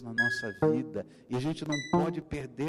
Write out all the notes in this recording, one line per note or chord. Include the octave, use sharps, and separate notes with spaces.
G#6
D#3
B6
F3